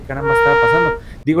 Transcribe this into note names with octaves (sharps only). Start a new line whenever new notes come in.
A#4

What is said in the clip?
caramba estaba pasando. Digo,